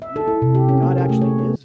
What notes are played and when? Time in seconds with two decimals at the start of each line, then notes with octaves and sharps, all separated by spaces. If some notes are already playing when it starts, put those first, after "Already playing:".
0.02 E5
0.16 A4
0.28 E4
0.42 C3
0.55 G4
0.69 C#4
0.82 A#3
0.98 G#4
1.09 A3
1.22 C#5
1.39 B3